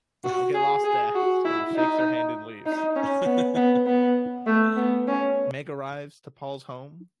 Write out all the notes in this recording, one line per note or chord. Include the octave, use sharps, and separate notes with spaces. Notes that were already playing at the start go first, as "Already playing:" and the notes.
F#4
G#4
G#4
F#4
E4
D#4
D#4
C#4
B3
B3
B3
A3
B3
C#4